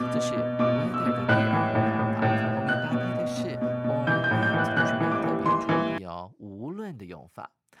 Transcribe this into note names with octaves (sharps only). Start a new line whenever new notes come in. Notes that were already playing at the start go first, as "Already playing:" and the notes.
Already playing: B2 D6
B2
B2
B2 D6
B2
E6
B2
A2 F#6
E3
A2
A2
A2
A2
B2 F#6
B2
B2
B2
B2
B2
E3 G6
G6
A2
G6
E3
F#6
E3 F#6
E3
D6
E3
E3 C6
E3